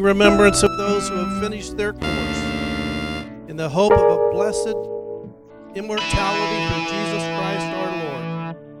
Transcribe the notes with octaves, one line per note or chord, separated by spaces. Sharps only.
E4 E6
G3
D#2 A3 C#4 D4 F5
G#4 A#4 D5 G#5
E3 B5